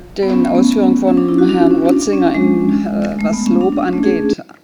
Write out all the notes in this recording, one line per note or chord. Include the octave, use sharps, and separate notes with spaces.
B3
C#4
A3
B3
C#4
D4
E4
F#4
D4
C#4
D4
D4
C#4
G#3
A3
B3
C#4
D4
D4
C#4
A3
G#4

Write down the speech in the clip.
den Ausführungen von Herrn Rotzinger, in, äh, was Lob angeht,